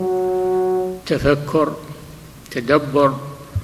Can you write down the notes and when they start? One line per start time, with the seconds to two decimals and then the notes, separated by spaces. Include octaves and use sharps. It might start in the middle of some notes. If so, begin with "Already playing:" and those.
Already playing: F#3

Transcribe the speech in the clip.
تفكر تدبر